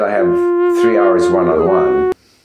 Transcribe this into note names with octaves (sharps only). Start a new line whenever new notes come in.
F4
A#4
G#4
F#4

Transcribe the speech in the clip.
I have three hours one on one,